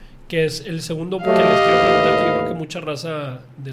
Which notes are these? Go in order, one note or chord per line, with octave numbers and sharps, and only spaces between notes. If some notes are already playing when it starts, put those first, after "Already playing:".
F#3 A3 G4 D#5 F5
D#2 A2 B4